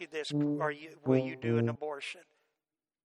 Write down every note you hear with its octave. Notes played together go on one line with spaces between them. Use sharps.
D3
C3
A#2